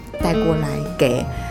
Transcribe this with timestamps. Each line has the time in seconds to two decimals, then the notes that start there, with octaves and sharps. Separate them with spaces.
0.14 D5
0.20 D#4
0.27 G#4
0.33 A3